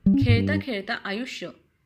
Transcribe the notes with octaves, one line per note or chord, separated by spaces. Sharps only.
G3
C#4
A2
G#2
G2